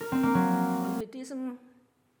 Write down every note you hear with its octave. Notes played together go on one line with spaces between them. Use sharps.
A#4
C4
A#3
F#3